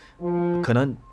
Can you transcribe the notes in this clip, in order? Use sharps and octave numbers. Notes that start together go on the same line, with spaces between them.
F3